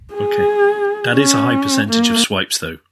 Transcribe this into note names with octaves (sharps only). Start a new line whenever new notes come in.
G#4
C#4
A#3